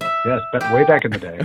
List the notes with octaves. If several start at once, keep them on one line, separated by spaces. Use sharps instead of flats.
E5
G4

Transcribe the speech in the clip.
Yes, but way back in the day.